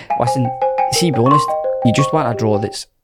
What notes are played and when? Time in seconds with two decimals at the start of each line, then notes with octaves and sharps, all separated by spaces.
0.10 F5 G#5
0.27 C5 G#5
0.45 G5
0.62 C5 G#5
0.78 G5 G#5
0.96 A#4
1.14 C#5 G5
1.26 C#6
1.31 A#4 C6
1.48 D#5 G5
1.64 C5
1.82 D#5 G5
1.99 C5 C#6
2.17 D#5 G5
2.34 G4
2.51 C#5 G5